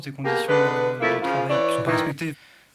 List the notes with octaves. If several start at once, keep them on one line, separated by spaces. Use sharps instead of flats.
B2 A#3 G4 G#4
D3 G#3 B4
F2 A3 A#3 E4
C#3 F3 F4 G#4
E3 C#5 D5
D#3 E3